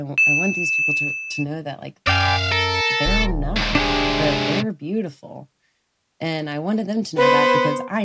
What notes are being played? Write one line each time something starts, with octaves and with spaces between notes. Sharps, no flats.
E7
F#2 D5 E5 F5 G5 G#5
A4 A#4
D#1
D#2 G#2
C3 G#3 D4 G4 G#4
B3 B4 C5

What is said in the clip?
w- I want these people to to know that like they're enough, that they're beautiful. And I wanted them to know that because I